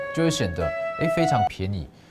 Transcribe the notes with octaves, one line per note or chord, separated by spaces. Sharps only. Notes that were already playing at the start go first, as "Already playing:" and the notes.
Already playing: C#5
E5
F#5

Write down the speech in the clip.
就会显得哎非常便宜，